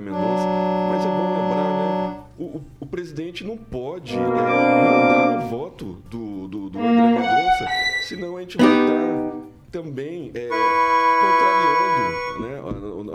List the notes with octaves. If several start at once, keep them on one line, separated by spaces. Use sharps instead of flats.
F#3 D4
B2 A#3
C4 D4 D6
A#3
F#5
B6
B3 D#4 G4
E4 B4 C#6